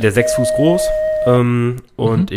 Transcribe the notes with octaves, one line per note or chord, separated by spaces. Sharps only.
D#5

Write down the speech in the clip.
der 6 Fuß groß ähm, und mhm.